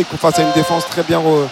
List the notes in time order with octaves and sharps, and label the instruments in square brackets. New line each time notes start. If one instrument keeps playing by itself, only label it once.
[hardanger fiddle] C5 [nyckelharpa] F5